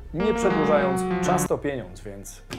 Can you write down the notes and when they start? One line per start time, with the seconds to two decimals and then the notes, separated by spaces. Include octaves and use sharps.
0.20 A#3
0.35 A#3
0.42 F#3
0.50 G#3
0.80 F#3
1.11 F3
1.26 D3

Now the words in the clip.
Nie przedłużając, czas to pieniądz, więc